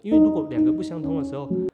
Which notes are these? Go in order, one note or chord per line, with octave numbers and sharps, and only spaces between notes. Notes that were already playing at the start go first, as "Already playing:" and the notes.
D#4
D#4
C#4
F#3